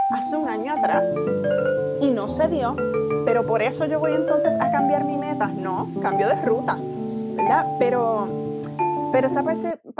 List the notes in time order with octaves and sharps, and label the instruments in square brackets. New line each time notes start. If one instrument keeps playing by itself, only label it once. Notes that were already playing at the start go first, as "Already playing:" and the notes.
Already playing: [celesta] G5
[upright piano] B3
E4
E4
E4
[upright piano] A3 [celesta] G5
[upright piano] F3 [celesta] D5
[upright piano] D3
[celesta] A4
[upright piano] G2 [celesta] B4
[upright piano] D3 [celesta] D5
[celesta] C5
[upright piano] D3 [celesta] B4
[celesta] C5
[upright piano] D3
D3
C4
E2
G3
D3
[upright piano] A3 [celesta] B4
[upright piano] D3 [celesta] A4
[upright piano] D3 [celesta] A4
[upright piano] D3 [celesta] B4
[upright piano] D3
D3
D3
D3
[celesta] B4
[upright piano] E4 [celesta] C5
[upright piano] E4 [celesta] D5
[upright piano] A2 [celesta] E5
[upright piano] E3 [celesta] F5
[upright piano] G3 [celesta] G5
[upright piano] C3
D4
C3
E3
F4
E3
G3
[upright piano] D3 [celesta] G5
[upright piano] D3
B3
D3
B2
A3
A3
B2
[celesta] A5
[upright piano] D3 [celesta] G5
[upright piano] D3
G3
D3
A3
D3
D3
D3
[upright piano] F4 [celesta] A5
[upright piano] D4
C3
F4
A3